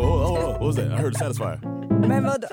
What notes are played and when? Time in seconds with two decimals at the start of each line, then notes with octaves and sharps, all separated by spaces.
0.01 G#1 F2 B2 B5
0.35 A1 F#4 E5
0.61 A2 C#3
1.62 A#2 F3 C#4
1.90 A2 C3 G3 G#3 C4 E4